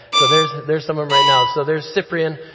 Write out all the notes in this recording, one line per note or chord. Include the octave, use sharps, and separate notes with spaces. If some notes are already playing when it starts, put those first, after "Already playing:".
D6
B5